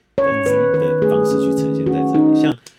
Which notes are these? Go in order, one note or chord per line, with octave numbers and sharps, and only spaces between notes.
C#4 C#5
D#3 B4
D#3 B4
A3 G#4
C#4
D#3
C#4 F#4
D#3 D#4